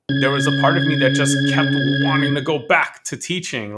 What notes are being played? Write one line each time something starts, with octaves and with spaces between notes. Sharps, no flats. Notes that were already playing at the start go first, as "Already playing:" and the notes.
C#3 G#6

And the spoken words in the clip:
there was a part of me that just kept wanting to go back to teaching